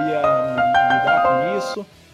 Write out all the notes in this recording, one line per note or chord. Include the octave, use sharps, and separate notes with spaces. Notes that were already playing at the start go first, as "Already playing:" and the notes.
Already playing: F5 F6 G6
D#5 D#6
F5 F6
G5 G6
G5 G6
F5 F6
D#6
C5 C6